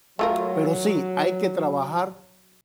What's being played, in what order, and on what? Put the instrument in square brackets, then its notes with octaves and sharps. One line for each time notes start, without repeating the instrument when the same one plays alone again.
[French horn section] F#3 [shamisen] A3 F4 A#4